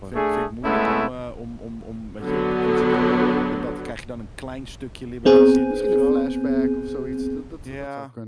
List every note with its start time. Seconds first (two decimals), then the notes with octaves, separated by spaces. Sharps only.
0.15 A3 D4 G#4
0.64 G#3 A3 B3 C#4 E4
2.20 D3 F#3 B3
5.25 B3 C4 G#4